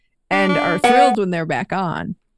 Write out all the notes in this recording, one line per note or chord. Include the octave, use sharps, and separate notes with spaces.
D4
D4
B3 F#5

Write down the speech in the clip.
and are thrilled when they're back on.